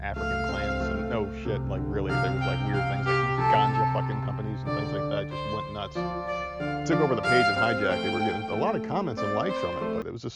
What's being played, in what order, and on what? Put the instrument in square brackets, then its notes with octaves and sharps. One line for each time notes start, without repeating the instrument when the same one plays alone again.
[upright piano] A3 [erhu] F5
[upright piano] C4
A3
C3
D3
[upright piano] C3 [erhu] F5
[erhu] G5
[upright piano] C3 [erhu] F5
[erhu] G4
[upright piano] C3 [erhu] A4
[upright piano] D3 [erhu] D5
[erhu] C5
[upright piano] F3 [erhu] D5
[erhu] D5
[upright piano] D3 [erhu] F5
[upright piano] F3 [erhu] D5
[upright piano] G3 [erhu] F5
[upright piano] C4
[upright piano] A3 [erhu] G5
[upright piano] A3
[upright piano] C4 [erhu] D5
[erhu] C5
[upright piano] A3